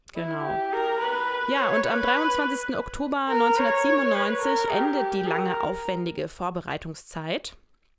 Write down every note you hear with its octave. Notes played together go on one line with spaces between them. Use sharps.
E4
G4
A#4
B4
C#5
B4
A#4
C#5
B4
A#4
G4
G4
A#4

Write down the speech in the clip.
Genau. Ja, und am 23. Oktober 1997 endet die lange aufwendige Vorbereitungszeit.